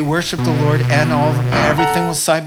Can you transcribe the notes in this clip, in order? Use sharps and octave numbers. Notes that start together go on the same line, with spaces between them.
B2
C2 F#2 A#2
A4 F#5 A#5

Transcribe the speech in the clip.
worshiped the Lord and all everything was side